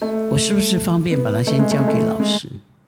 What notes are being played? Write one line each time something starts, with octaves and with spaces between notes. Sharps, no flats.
A3
B3
A3
G#3
A3
G#3
A3
G#3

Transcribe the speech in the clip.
我是不是方便把它先交给老师？